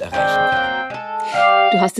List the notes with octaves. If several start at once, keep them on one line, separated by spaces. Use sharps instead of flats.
D#3 G#3 C4 D4 G5
F#3 A#3
G#3 A4
G3 G4 F5